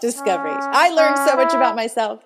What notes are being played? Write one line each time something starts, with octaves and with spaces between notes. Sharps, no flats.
C#4
C#4
E4